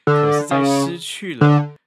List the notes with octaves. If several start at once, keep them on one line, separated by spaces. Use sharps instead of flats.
D3
C#3
D3